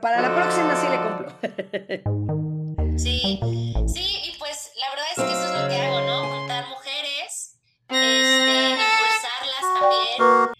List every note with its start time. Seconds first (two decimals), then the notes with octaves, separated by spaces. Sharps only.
0.17 D3 F3 D#4 F#4 A4 D5
2.06 G#2
2.29 D#3
2.78 D#2
3.24 G3
3.42 A#2
3.75 A1
5.17 F#3 C4 D#4 F5 E6
5.55 C#3
5.84 C6
6.23 G#5
7.90 C4 A#6
8.78 A4
9.62 F#4
9.81 D5 G5
10.19 A#3 F#4 B4 F5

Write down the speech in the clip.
para la próxima sí le cumplo. sí, Sí, y pues la verdad es que eso es lo que hago, ¿no? Juntar mujeres, este, impulsarlas también,